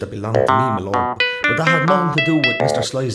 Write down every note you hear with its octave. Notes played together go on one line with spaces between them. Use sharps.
C2
C3
B2
B4
D4
C4
D3
E5
E5
D2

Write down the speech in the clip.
that belonged to me, my lord, but that had nothing to do with Mr. Sly's